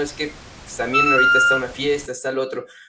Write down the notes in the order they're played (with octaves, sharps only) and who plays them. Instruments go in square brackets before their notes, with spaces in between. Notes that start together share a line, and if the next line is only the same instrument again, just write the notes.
[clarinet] E6
E6
F6